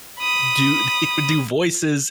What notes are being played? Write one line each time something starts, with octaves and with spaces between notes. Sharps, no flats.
B5 D#6